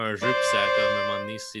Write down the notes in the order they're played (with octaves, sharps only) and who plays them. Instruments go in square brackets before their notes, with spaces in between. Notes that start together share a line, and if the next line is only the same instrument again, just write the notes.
[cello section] C5 [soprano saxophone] D5